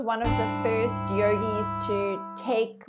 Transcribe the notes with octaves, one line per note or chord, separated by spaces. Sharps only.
D2 G#2 G3 C4 D4 E4